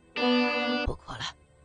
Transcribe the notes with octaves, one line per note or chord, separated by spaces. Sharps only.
B3 D4